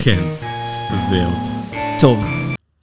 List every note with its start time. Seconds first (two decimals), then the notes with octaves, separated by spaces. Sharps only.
0.12 D#3
0.42 A#2 G#5
0.89 A2 F#3 B3
1.72 A2 D4 A5
2.21 F1 B2 E3 D6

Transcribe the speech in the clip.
כן. זהות. טוב.